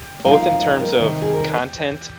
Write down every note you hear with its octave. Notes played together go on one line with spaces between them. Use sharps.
F3 A#3 D#4 F5
F5
D#5
A#4
C3 D#3 A#3
G#4
A#4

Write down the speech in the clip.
both in terms of content